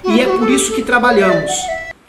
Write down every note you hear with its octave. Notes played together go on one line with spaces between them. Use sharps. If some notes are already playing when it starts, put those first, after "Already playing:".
F#4
E4
G4
F#4
A4
G4
A4
B4
B4
C#5
E5
D5
F#5
F#5
E5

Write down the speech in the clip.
e é por isso que trabalhamos.